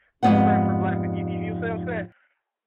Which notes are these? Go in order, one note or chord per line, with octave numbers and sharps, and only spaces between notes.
F2 G#2 G3 B3 C5 F#5